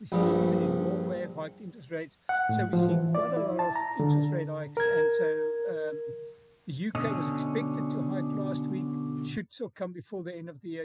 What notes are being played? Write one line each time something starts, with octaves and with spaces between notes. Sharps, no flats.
A#1 G2
F#5
A2
F3
E3
D5
E4
A5
A#5
D3
A#4 G#6
B2 D3 C#4 D#5